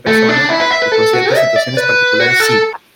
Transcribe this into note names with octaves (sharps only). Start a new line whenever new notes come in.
A3
D4
E4
B4
E5
B4
A4
F#4
E5
D5
B4
F#4
A4